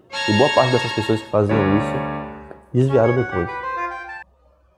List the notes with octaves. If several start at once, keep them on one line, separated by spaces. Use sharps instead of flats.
C#5 A5 A#5 F6 G#6
D2 G3 C#5
C#4
C#5
F#5
G4
B4
C5
F4
G5
A5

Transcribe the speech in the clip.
E boa parte dessas pessoas que faziam isso desviaram depois.